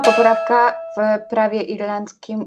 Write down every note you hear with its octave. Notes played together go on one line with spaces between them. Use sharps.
E5 G#5